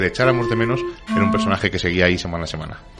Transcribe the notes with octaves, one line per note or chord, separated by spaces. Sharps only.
F4
A3